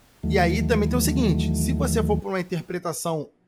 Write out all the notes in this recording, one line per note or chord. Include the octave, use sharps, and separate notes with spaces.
D#2 D#3 E3 F#3 A3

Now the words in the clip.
E aí também tem o seguinte: se você for por uma interpretação